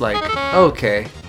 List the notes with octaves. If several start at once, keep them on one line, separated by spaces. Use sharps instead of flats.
G#4
D#4
A4
C#4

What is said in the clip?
Like, okay,